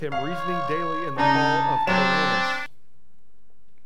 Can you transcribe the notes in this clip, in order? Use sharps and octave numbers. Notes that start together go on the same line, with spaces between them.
C#5 F5
C#3 D4 D#4 A5 A#5
F#3 C4 D4 C#5 E7